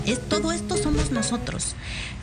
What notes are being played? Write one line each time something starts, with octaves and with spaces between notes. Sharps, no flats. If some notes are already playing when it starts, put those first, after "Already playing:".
Already playing: C#2
B4
G#3 G#4
C#3 G#4
A4
B3 C#5